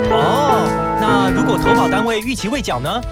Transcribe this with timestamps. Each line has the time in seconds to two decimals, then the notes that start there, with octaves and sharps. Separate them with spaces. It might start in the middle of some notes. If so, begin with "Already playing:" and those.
Already playing: A2 B4
0.10 A4
0.19 E3 A#4
0.49 A2 A4
0.78 E3
1.07 C3 A#4
1.37 D#3
1.66 C3 A#4